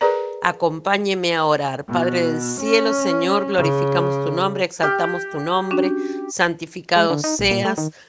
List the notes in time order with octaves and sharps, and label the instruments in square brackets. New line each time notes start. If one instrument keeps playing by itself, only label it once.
[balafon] G#4 A#4 B4 D5 A#5
[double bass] B2
C#4
C#3
[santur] G4 G5 [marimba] F6
[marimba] C#4 D4 F#4
[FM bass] G#3
D3
D#4
A#1
A#2
A3
D#3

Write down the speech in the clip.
Acompáñeme a orar. Padre del cielo, Señor, glorificamos tu nombre, exaltamos tu nombre, santificado seas